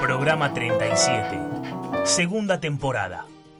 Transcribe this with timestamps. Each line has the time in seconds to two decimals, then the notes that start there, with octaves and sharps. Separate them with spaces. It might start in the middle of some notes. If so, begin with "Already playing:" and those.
Already playing: B1 B4
0.08 F#3
0.29 A1
0.49 E3
0.69 A1 C5
0.79 D5
0.90 F#3 E5
1.01 F#5
1.11 A1
1.31 D3
1.51 C2
1.72 F#3
1.92 F#2 D5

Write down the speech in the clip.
Programa 37. Segunda temporada.